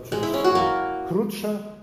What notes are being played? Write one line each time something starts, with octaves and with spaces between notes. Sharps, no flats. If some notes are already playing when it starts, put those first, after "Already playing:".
G#3
E4
C#4
F#4
A#3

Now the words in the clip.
przede wszystkim krótsza,